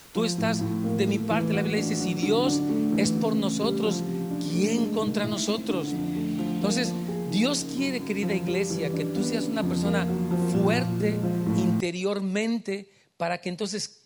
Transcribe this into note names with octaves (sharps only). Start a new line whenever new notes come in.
F3
A2
A2
A#3
A3
E3
F#4
D4
F#3
D3
D4
A3
E3
C#3
C#3
G3
F3
C3
D4
A3
G#3
D#3
E4
C4
D3
F2
A3
F3
A#3
F3
G#4
D#4
C#3
F#2
F#2
F3
G3
E3
D4
B3
C#3
F2
A#3
F#3
F3
A#2
A#2
G#3
F3
A2